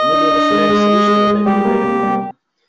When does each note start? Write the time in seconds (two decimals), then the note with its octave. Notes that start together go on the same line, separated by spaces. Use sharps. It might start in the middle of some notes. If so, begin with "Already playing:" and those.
Already playing: D#5
0.12 D4
0.31 D4
0.50 G#3
0.69 G#3
0.88 G#3
1.07 G#3
1.27 G#3
1.46 G3 G4
1.65 A#3
1.84 A#3
2.03 G3